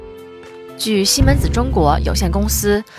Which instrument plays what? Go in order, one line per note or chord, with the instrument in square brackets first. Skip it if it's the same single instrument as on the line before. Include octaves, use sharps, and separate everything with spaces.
[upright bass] C#2 A2